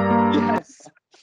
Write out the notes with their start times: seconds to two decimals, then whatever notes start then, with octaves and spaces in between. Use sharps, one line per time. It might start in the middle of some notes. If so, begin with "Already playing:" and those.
Already playing: G2 G3 A#3 A#5
0.11 A#3